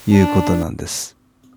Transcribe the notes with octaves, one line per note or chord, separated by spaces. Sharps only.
D4